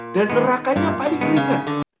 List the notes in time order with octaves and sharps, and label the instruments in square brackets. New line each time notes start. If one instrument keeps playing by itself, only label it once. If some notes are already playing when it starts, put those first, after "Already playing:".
Already playing: [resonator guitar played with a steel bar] A#2
[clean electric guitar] D#3 G#3 B3
[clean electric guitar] G2 [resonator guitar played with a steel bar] A#2
[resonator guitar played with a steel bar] B2
[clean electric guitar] D#3 G#3 B3
[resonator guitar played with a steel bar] C#3
D3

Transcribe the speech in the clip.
Dan nerakanya paling ringan.